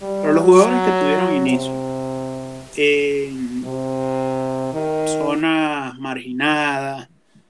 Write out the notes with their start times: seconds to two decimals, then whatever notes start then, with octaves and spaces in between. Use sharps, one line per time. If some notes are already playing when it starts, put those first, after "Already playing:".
Already playing: G3
0.39 F#3
1.47 C3
3.65 C3
4.73 D#3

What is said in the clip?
pero los jugadores que tuvieron inicio en zonas marginadas